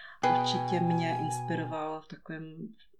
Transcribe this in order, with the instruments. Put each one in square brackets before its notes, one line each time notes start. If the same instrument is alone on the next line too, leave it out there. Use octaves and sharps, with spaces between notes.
[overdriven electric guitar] B2 [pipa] G#4 B4 [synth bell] G5 [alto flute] G#5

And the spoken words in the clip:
Určitě mě inspiroval v takovém